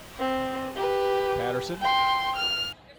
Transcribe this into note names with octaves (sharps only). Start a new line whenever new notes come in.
C4
G4 B4
G5 C6
F6